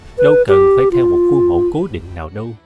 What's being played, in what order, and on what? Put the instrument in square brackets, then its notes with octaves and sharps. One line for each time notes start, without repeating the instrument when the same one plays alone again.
[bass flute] B4
G4
F4